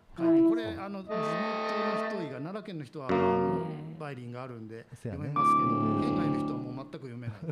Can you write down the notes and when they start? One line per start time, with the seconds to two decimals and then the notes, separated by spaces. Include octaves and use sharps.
0.19 E4
1.09 A3 D#5
3.09 F#2 A#3
5.36 D1 D6